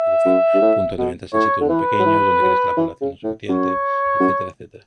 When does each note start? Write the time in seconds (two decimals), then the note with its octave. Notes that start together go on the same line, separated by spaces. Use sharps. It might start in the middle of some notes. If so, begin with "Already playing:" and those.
Already playing: E5
0.25 F#2
0.54 G2
0.62 A2
0.98 B2
1.33 A2 C#5
1.61 D3
1.69 E3 B4
1.99 F#3
2.06 E3
2.41 F#3
2.77 E3
3.01 C#3
3.24 A2
3.49 F#2 C#5
4.20 F#2